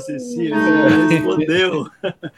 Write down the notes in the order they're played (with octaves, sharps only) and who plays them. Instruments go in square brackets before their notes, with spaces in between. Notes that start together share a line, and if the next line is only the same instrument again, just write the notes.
[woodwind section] A3 D#4